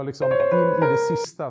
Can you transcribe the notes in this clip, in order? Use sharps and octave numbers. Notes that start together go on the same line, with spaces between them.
C5
C#5
C5
B4
A#4